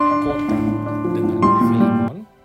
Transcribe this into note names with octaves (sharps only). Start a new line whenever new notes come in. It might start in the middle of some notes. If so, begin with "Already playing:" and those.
Already playing: D4 C6
D4
D4
A2
A2
D4
F3
A2
G3 C6
A#2
G3